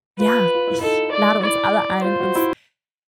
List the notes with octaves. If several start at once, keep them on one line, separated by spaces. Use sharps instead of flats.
F4 B4
F4
E4
D#4 A4
D5
E4 D5
F4 C5
F#4
E4